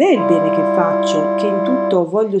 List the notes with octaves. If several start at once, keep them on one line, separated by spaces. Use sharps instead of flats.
G3 E4 F4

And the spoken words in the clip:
è il bene che faccio che in tutto voglio